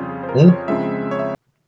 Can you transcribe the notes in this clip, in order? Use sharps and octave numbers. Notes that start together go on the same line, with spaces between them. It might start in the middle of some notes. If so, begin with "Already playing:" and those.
Already playing: F2 C#3 G3 C4 C#4 F4
G#4
C5
A#4
C#5
C#2 C#3 F3 G#3 C4 E5
C#5
E5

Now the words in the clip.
Mm?